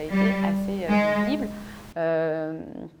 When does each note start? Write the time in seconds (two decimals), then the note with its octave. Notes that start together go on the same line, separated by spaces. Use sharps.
0.10 G3
0.88 G#3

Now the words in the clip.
a été assez euh, visible. Euh,